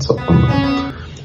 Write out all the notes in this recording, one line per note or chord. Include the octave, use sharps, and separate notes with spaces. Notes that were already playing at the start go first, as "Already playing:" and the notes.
B3
B3
C#4
B3